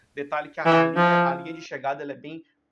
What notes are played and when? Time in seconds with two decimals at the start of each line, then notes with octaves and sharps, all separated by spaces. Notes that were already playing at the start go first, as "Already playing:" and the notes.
0.66 E3
0.96 F3